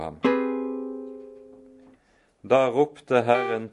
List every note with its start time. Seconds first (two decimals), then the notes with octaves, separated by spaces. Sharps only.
0.24 C4 G4 G#4 B4
3.33 G4